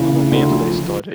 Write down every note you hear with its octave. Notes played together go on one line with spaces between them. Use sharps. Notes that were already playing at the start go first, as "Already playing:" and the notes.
Already playing: C#3 E3
C#3
D2
F3
F3